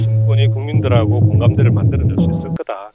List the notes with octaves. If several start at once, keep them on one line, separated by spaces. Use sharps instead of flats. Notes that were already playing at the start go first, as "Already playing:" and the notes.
Already playing: A2
G#2
F#2
G#2
G#2
F#2
G#2
A2
G#2
F#2
E2
F#2
E3